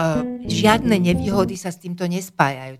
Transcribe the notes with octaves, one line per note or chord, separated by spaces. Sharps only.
B3
A2 G#3
G#1 A#2 D4
A#2 F3
E2 A2 B3 C4
F#1 D2 A#2 A#3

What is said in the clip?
žiadne nevýhody sa s týmto nespájajú.